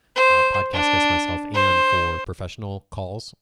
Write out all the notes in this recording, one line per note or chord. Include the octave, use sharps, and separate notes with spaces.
C5
D4
C5